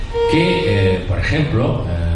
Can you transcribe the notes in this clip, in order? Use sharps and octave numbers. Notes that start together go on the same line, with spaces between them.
A#4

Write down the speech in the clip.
que, eh, por ejemplo,